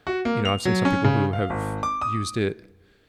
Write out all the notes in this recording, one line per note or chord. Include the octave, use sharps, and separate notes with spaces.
F#4
A#3
F7
F#3
C#4
C#3
F5
G#1
D6
D#6